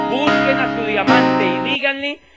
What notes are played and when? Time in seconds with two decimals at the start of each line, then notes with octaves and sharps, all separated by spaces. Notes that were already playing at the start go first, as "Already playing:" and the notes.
Already playing: C#3 G#3 D#4 A#5
0.27 C#3 G#3 D#4
1.07 C3 F#3 C4 D#4